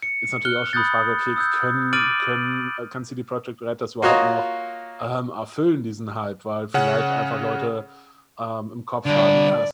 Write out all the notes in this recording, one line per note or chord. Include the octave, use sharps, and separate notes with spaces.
C#7
F6 F#6 G7
B5 D#6 F#6 G6 A6
D#6 E6 F#6 G6
D6 F6 A6 D7 D#7 F#7
A#3 F4 F#4 C#5 D#5
C#3 C#4 F#5
D3 G3 D4 D5